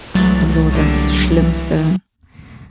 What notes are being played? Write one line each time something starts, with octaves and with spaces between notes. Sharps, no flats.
C2 E3 F#3 G#3 A3 A6
D3 G3 A#3
E3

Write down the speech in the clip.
so das Schlimmste,